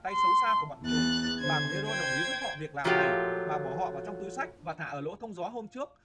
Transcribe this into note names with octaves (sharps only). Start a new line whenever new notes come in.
C6
E2 F#6 A6
D3 C5 G#6
C5 G5 G#6
A#2 F3 F#3 A3 F4 G4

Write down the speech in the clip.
tay xấu xa của bọn chúng. Bà của Hero đồng ý giúp họ việc làm này. Bà bỏ họ vào trong túi sách và thả ở lỗ thông gió hôm trước.